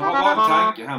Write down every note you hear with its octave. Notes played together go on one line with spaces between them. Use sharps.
G4
C#4
D4
A3
A3